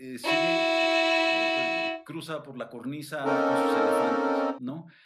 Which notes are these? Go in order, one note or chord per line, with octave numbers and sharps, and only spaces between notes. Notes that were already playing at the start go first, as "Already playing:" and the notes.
E4 F#4
A#3 C4 C#4 D#4 A4 A#4